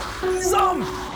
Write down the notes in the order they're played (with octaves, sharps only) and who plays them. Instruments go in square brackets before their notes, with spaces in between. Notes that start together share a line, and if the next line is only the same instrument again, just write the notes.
[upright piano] F#4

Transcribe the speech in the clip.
Nizam!